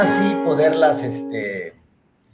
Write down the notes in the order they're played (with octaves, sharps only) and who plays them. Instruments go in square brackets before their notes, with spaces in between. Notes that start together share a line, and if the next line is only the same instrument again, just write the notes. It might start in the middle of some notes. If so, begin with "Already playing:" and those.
[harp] C#4 G#4 A#4